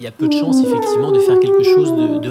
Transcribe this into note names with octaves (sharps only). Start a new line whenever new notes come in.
D#4
D4
C4
B4
A#4
A4
G#4
G4
F#4
G4
F#4
E4
D#4
D4